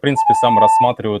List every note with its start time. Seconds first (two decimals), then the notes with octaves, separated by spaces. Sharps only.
0.16 A5
0.26 G#5
0.34 A5